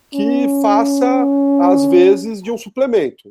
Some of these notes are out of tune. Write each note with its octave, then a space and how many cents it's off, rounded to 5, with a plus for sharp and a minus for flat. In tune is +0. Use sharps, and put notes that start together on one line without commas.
C#4 +10